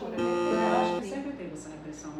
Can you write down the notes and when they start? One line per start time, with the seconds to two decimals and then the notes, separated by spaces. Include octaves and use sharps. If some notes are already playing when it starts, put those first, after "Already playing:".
0.17 A#2 F3
0.50 A3 E4